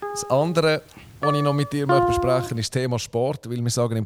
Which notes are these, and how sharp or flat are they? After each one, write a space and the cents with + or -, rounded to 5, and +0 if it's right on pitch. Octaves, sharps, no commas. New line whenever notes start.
G#4 -25
D5 -40
F4 +10